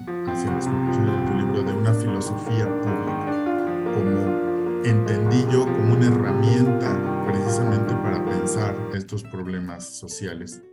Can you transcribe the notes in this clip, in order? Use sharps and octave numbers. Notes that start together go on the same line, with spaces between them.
F3
C4
C2
C3
F3
C4
C2
C3
A#3
D4
G#2
D#3
A#3
D4
G#2
D#3
D4
F4
F3
A#3
D4
F4
F3
A#3
F3
G#3
C2
C3
F3
G#3
C2
C3
A#3
F4
G2
D#3
A#3
F4
G2
D#3
F3
A#3